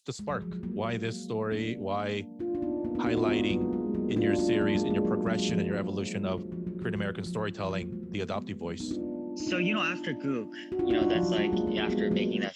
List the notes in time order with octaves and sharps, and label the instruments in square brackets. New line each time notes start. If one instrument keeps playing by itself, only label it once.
[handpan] G#3
F#3
F3
F#3
F#3 A#3
A#3 D4
D4 F4
D4
B3 D#4
A#3 D4
B3 D#4
D#4 F#4
D4 F4
G#3 B3
G#3 B3
F#3 A#3
F#3
G#3
F#3 A#3
D#4
D4 F4
D4 F4
F#3 A#3
G#3
F#3 A#3
F#3
F#3
F3
F#3
F3
F#3
F3
F3
F#3
F3
F3
F#3
F#3 A#3
G#3
F3
F#3
G#3 B3
B3 D#4
D4 F4
D#4
D4 F4
F#4
D4 F4
D#4 F#4
D4 F4
F3
F#3
G#3
F#3 A#3
G#3
G#3
G#3 B3
F#3 A#3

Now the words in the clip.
the spark? Why this story? Why highlighting in your series, in your progression and your evolution of Korean American storytelling, the adoptee voice? So, you know, after Gook, you know, that's like after making that